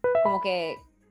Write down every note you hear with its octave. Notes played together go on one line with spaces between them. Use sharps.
B4
E5
B5